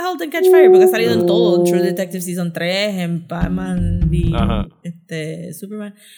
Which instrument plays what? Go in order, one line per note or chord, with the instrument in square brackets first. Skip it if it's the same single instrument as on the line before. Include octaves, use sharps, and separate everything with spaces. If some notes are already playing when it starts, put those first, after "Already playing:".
[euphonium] F#4
F3
[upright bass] F3 C#4
F#1
B1 D#3
A#2 D#3
D#1 G3